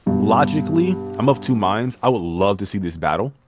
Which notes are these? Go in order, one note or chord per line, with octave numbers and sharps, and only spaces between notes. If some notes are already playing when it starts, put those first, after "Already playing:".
G2 B2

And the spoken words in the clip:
Logically, I'm of two minds. I would love to see this battle.